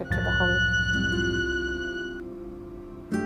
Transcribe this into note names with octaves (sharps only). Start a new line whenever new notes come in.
C2 F#2 A2 F3 F#6 A6